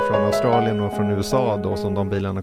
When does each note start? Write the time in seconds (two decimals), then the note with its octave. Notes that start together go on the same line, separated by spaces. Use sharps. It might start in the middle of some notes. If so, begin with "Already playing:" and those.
Already playing: G#3 B4 C#5
0.14 G#3 C#5
0.32 E5
0.52 G#3 F#5
0.92 G#3
1.32 G#3
1.72 G#3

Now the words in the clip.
från Australien och från USA då som de bilarna